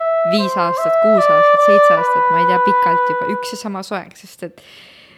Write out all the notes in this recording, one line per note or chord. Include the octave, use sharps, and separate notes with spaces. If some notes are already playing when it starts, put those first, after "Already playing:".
Already playing: E5
C5
E5
D5
D5
B4